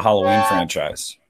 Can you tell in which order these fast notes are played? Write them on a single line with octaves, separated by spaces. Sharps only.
C#5 G5 A5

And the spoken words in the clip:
Halloween franchise.